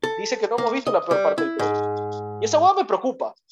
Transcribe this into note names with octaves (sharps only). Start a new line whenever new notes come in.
A4
A#3
D#5
G3
E4
G#2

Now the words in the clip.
dice que no hemos visto la peor parte del COVID. Y esa hueá me preocupa.